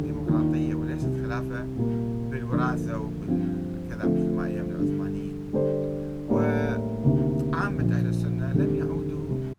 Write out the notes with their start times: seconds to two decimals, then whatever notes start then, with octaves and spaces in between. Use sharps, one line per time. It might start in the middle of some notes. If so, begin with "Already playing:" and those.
Already playing: D#2 D3 G3
0.26 D#2 D#3 A#3 D4 F4
1.01 C2 C3 G3
1.76 A#2 G3 A#3
2.52 D2 D3 F3 A#3
3.27 G2 F3 C4 F4
4.03 D3 F3 A3 C4 F4
4.78 G2 D3 G3
5.53 D3 G3 D4 A4 C5
6.28 A2 G3 A#3 D4
7.03 D2 C3 D#3 A#3
7.78 A#1 A#2 F3
8.54 D#2 D3 G3 C4 G4
9.30 C3 G3